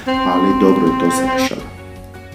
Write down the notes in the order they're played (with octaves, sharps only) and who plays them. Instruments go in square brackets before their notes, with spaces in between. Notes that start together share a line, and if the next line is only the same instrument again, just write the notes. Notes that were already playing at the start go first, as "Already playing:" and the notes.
[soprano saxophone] C4